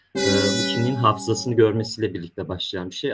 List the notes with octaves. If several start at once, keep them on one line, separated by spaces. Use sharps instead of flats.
G3 C#4 G4 B4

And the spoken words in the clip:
e, bu kimliğin hafızasını görmesiyle birlikte başlayan bir şey.